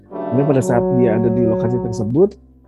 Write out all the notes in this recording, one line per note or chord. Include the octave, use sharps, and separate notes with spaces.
G2 C#3 F#3 G3 A3
F#3